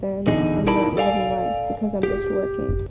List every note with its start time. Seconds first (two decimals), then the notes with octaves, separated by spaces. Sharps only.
0.27 E2 B2 D3 D#4 G#4 D#5
0.67 D#4 E4 A#4 D5 A5 B5
0.97 A4 D5 F5 G#5
2.03 G4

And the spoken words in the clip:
then I'm not living life because I'm just working,